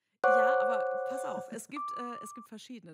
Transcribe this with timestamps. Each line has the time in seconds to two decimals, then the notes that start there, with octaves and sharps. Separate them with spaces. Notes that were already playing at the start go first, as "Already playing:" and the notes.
0.24 C5 C#5 F#5 C#6 D6 F#6
1.77 D6